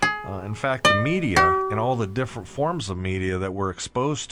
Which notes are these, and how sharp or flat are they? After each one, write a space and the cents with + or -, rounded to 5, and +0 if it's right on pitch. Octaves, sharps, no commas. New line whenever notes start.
G#4 +20
D5 +45
G4 -45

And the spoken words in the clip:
Uh, in fact, the media and all the different forms of media that we're exposed